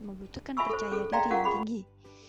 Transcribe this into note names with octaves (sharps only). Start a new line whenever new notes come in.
F#4 E5 G#5 B5 C#6 E6
A4 C5
C#4 G#4 A4
D5 E5 F5 G5 A#5 C6
C#4 F4 G4 A#4 F5 F#5
F#4 G#4 B5 C#6